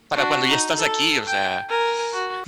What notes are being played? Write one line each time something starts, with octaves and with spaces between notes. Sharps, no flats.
D4 F#4
D#4
A4
G5
A#4 G#5
F#4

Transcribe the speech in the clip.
Para cuando ya estás aquí, o sea,